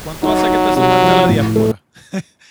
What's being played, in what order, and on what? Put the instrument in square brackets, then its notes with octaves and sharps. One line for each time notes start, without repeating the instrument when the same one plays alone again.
[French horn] F#3 [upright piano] D#4
[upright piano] D#4
[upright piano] C3 [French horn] F#3
[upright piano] F3
A2
A3